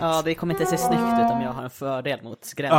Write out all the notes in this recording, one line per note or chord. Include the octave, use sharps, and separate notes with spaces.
G4
F#4
F3
B3
A#3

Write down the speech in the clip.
Ja, det kommer inte se snyggt ut om jag har en fördel mot Grendel.